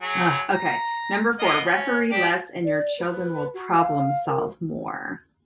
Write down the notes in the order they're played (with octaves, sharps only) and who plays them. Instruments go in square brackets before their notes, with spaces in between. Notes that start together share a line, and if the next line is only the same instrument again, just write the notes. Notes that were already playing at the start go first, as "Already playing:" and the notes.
[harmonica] F#3 G#4
A#5
A#3 B3 D#5
C#4
D4 G4
[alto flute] D5
B4
F#4
F5
A#4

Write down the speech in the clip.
Uh, okay. Number 4, referee less and your children will problem solve more.